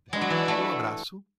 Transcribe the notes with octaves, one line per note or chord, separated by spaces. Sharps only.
G#3 D4 F#4 B4 D5 F#5
F#3
E3
A3